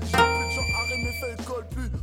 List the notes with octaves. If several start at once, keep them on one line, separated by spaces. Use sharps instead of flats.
C4 A#4 D7